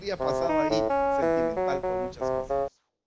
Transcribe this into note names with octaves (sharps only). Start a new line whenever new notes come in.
C3
D#4
A2
C#4
E3
F#3
F#3
C3
C#3